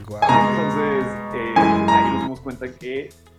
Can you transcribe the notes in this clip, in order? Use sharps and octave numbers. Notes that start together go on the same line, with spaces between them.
G#5
B2 G#3 A#5
F#2 E3 G#3 G#5
A#5